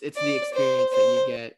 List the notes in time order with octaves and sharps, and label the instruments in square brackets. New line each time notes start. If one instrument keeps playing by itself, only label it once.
[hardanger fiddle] D5
C5
C5